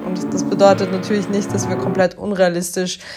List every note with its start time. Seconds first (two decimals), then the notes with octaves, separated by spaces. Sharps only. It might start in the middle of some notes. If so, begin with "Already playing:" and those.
Already playing: D3 A3 D4 F4
0.20 D3
0.29 C#3
0.68 A#2 F3 G#3 C#4
1.49 B2
1.62 B2
1.77 C3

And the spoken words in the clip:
Und das bedeutet natürlich nicht, dass wir komplett unrealistisch